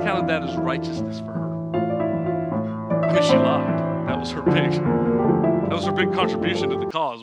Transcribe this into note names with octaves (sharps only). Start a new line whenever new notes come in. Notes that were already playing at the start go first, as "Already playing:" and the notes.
Already playing: F2 E3 D4 F4 A4 E5 F5
F5
F2 E4 E5
F5
E3 E4 E5
A2
E3
A2 F4 F5
D5
E4 E5
E3
F4 F5
A2
E3 D5
E5
D4 D5
A2 C4 C5
E3
E2
D3 F3
E2 A#3 A#4
A#3 A#4
G4
D3 F3 A3 A4
E4 E5
G2
G3 G4
F3 G3 G4
A3 A4
G2 F3 F4
A4
G3 G4
G4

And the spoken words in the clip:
counted that as righteousness for her. I mean, she lied. That was her big, that was her big contribution to the cause,